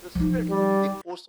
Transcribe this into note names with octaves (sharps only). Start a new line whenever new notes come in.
F3 D#4
G3